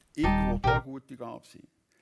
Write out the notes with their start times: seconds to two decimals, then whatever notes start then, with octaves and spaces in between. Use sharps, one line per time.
0.24 D#1 G3 D#4 G4 A5
0.64 A1 B2 G4 A#4